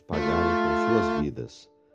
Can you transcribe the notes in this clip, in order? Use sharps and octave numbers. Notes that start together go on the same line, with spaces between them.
A3 F4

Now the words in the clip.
pagaram com suas vidas